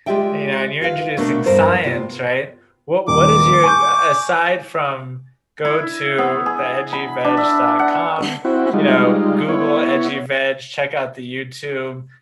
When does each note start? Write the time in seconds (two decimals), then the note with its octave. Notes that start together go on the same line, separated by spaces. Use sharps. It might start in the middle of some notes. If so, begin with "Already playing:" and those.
0.06 G#3 F4 G4 D5 E5 G5
0.81 F4 B4 F5
1.17 B2 A3 B3 D4 A4 A#4
1.46 E2 G2 A#4 C5
1.84 C3 B3 F4
3.08 D#1 D6
3.63 G#5 C#6 G6
5.65 E4
6.18 B3
6.46 G#4
6.93 B5
7.24 D4
7.37 E5
7.79 F#5
8.45 C4 E4 F#4
8.73 G3 G#3 D#4 F4
9.49 B3 E4 C#5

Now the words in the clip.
you know, and you're introducing science, right? What What is your aside from go to the edgyveg.com, you know, Google edgy veg, check out the YouTube.